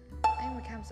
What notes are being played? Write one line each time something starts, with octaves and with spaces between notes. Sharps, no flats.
A5